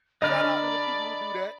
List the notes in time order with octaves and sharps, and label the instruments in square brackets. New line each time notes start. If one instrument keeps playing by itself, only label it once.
[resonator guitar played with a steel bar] D3 D4 [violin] D5 [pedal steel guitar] D#5 A#5 F6 [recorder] B5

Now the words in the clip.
shout out to the people who do that.